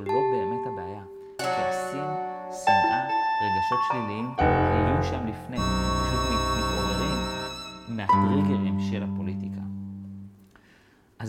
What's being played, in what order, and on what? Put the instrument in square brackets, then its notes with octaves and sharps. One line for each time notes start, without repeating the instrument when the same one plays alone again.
[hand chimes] G4 A5
[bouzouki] F#3 D4 F#4
[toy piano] D5 G5 [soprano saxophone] A5
[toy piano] E4
[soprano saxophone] A5
[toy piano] C#6
[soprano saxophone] D5 [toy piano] A#5
[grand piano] F1 D#4 F#5 G5
[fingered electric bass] B1 F#2 [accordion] C3 D#4 [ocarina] C#6 [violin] E6
[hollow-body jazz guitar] G2 B5